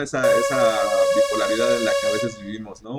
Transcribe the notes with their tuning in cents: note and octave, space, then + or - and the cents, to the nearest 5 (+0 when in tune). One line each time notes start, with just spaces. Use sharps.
C#5 +5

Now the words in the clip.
Esa, esa bipolaridad en la que a veces vivimos, ¿no?